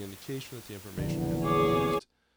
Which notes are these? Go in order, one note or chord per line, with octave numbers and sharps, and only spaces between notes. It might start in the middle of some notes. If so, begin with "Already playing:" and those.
D#1 A#1 E2 D3
G#4 C#5 D6